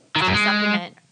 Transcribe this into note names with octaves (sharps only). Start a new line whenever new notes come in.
D#3
F#3
F#2
G#3